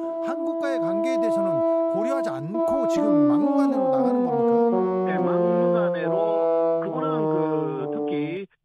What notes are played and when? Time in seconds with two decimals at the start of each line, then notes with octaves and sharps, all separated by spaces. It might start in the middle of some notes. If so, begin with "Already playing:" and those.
Already playing: E4
0.36 E4
2.54 E4
2.97 D4
3.41 C#4
3.71 C4
3.99 B3
4.28 A#3
4.72 F#3
5.15 F3
6.03 E3
6.91 D#3
7.78 D3